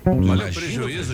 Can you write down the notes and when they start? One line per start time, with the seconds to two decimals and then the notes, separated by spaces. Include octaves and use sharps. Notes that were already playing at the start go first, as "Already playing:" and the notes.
0.06 F#3
0.12 C3
0.18 F#2